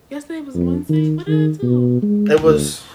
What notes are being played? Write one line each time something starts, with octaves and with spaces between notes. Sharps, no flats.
F2
D#3
D#3
B2
G#3
D2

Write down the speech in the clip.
yesterday was Wednesday. What did I do? It was.